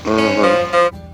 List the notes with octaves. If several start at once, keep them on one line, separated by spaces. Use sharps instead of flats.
C#4
F3
F3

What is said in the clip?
Uhum.